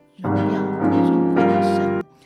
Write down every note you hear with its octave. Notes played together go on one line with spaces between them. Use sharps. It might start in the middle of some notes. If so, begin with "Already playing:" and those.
G#1 G#2 G3 A#3
G#2 F3 A#3 C#4
G2 G3 A#3 F4 A#4